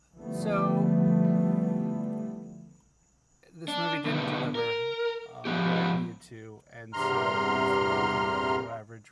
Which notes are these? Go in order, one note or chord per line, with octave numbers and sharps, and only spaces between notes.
D3 E3 F3 G3 A3 B3
D4
B2 D3 D#3 B3
A#4
G#2 F3 B3 G4
E2 G2 C3 A#5 C6 F6